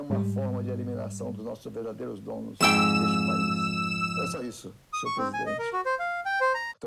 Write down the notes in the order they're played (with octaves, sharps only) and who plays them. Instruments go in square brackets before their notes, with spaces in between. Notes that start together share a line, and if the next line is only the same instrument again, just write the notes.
[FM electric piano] G#2 G3
[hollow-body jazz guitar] F2 G#2 G5 [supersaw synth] E6 E7
[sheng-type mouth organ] D#6
C#6
C4
G#5
D#5
A#4
F#4
C5
F5
G5
C5
A#5